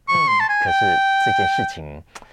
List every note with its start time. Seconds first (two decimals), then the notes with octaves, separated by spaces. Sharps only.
0.08 C#6
0.28 C6
0.40 A5
0.49 G#5
0.68 G5